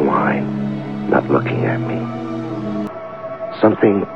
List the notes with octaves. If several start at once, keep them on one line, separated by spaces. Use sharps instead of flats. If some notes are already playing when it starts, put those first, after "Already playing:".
Already playing: C#3 G#3 D#4 E5
E5
F#5
B2 A#3 E4 F#5
F#5
A#4
D#3 G#3 D#4 G#4